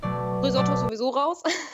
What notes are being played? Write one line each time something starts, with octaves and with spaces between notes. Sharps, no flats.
B2 F#3 A3 D5
B2 F#3 A3 D5